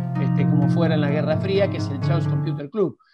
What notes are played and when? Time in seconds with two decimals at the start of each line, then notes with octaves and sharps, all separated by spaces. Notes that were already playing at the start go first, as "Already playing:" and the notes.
Already playing: C3 F3
0.15 G3 D#4
0.39 A#2
0.62 A#2
0.85 A#2
1.08 A3
1.32 G#2
1.55 G#2 C4
1.78 G#2
2.02 D3 C#4
2.25 D3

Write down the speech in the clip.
este, como fuera en la Guerra Fría, que es el Chaos Computer Club.